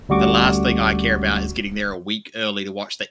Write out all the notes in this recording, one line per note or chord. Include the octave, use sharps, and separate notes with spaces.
D2 G3 C#4 F#4 C#6 D6